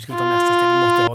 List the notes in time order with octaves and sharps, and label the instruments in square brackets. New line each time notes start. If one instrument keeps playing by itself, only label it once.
[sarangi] F4